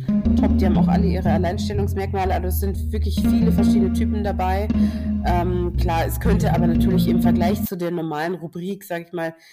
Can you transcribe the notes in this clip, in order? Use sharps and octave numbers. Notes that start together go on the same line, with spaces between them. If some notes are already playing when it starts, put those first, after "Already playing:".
Already playing: C3
G#3
D#2 A#3
C4
A#3
G#3
D#2 F3
F2 C3 G#3
F2 C3
D#2
D#2
G#3
D#2 A#3
F3
A#3
D#2
D#2
A#3
D#2 G#3
C2 A#2
C2 A#2
C2 A#2 F3
D#3
A#3
C2 A#2 A#3
F3
A#3
F2 C3 A#3
G#3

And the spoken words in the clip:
top. Die haben auch alle ihre Alleinstellungsmerkmale. Also es sind wirklich viele verschiedene Typen dabei. Ähm, klar, es könnte aber natürlich im Vergleich zu der normalen Rubrik, sag ich mal,